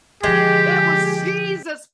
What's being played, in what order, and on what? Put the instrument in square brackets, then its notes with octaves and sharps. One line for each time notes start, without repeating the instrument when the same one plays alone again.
[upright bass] D3 F3 [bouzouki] G#3 [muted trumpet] G4